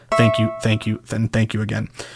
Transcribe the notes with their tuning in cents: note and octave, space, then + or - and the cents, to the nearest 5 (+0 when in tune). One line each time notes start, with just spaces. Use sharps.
E5 +0 C#6 -15